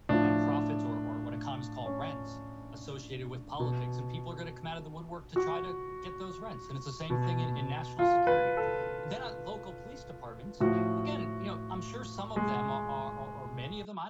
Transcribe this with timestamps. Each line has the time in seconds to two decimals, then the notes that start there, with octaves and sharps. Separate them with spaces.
0.09 A2 F3 D4
1.86 C#4
3.60 B2
5.36 F#4
7.10 B2
7.99 F4
8.27 B4
8.57 A4
10.60 A2 F3 F#4
12.36 G#3